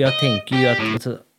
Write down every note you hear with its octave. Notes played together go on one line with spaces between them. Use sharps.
D#5
G4
A2